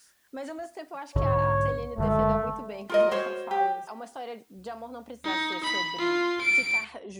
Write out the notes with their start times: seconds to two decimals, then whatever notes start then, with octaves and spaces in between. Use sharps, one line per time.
1.16 B1 G#2 D3 C#5
1.98 F#1 D3 G#3 A3
2.89 F4 A#4 D#5
3.11 F#4 C5 C#5
3.51 G4
5.24 D#4
5.63 B5
5.98 F4
6.41 D7